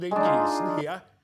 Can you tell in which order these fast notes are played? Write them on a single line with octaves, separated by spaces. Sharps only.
G#3 D4 D#4 F4